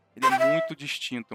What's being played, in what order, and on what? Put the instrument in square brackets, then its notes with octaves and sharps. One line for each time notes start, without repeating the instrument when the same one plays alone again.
[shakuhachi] C6
G5
E5